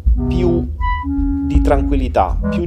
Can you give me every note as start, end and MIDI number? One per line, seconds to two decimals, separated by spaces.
0.15 0.61 48
0.15 0.61 59
0.81 0.99 83
1.04 2.01 61
2.39 2.57 52
2.39 2.57 55
2.39 2.57 56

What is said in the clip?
più di tranquillità, più